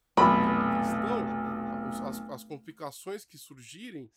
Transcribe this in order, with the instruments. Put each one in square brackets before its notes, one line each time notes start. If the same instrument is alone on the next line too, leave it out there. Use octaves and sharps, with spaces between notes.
[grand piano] F1 B1 [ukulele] B5